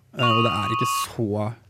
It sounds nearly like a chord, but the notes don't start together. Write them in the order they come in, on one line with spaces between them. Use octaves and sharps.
F7 C#6 F#7 D#6 D#7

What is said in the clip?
eh, og det er ikke så